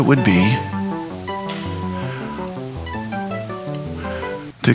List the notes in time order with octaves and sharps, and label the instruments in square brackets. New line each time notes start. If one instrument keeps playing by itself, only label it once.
[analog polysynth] F#3 A5
B5
D3
A5
G2
G3
E3
F#2
G3 B5
E3
F#2
F#3
C3
D2
F#3
C3
E2
B5
A2 A5
G3 G5
A2 E5
F#3 D5
D3
E2
G3 C5
D3 B4